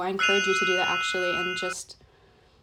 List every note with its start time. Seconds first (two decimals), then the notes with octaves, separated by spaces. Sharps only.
0.19 E6 F#6 C7 D#7 F7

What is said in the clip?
I encourage you to do that actually and just